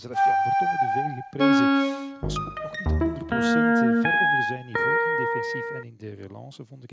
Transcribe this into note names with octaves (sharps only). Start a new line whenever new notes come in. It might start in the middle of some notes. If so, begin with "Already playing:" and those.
G5
C#4
G#1
D#6
D#5
A#6
D#2
E4
A#3
G#5
A#4